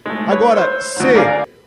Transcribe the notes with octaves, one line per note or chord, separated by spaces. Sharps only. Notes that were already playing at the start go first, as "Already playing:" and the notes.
G#3 A3
B4 C#5
C5 C#5 E6
D2 G#2
A#4 D5 F5 G#5 A#5